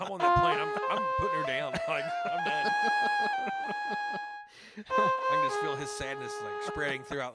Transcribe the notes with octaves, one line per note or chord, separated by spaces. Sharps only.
F4
G#4
C5
E5
E5
F5
G#5
G5
G#5
C5
C5
G#4
G#4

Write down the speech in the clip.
I'm on that plane, I'm I'm putting her down. Like I'm done. I can just feel his sadness like spreading throughout